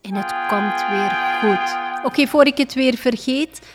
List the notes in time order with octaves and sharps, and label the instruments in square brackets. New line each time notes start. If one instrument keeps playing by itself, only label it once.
[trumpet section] B3 F4 G#4 G5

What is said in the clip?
En het komt weer goed. Oké, voor ik het weer vergeet.